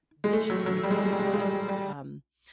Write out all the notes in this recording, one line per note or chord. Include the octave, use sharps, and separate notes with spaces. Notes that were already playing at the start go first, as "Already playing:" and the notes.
G#3
A3
F#3
F#3
G3
G#3
G3
G#3
G3
G#3
G3
G#3
G3
G3